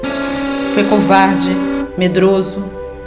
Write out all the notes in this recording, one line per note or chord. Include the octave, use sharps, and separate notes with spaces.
C#4 D4